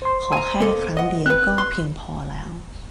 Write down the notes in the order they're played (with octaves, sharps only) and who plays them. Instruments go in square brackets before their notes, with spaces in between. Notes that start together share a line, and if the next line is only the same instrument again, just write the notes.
[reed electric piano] C5 C6
[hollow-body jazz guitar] G#5 A#5
A#3 A4 D#5
D#5 F#5
[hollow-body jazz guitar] C4 B4 [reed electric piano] F#6
[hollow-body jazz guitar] C6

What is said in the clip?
ขอแค่ครั้งเดียวก็เพียงพอแล้ว